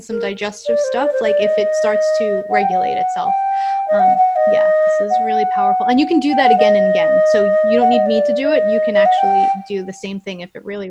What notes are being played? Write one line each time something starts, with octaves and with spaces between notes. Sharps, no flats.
A#4
D5
C5
D5
C5
D5
D#5
F#5
G5
F#5
G5
D#5
F#5
F#5
D#5
F#5
G5
F#5
D#5
F#5
D#5
D5
D#5
D#5
F#5
G5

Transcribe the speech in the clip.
some digestive stuff, like if it starts to regulate itself. Um, yeah, this is really powerful. And you can do that again and again. So you don't need me to do it. You can actually do the same thing if it really